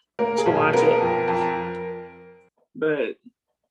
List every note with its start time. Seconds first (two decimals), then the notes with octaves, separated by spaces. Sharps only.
0.19 A#3 A#4
0.38 G#4
0.46 B1
0.55 G#4
0.73 B3 A#4
1.00 F2
1.28 F2